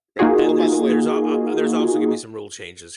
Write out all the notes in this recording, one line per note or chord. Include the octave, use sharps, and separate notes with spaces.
A#3 D#4 F4 F#4 G#4